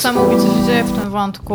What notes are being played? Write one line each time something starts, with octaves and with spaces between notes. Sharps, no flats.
A2 E3 G3 B3 G4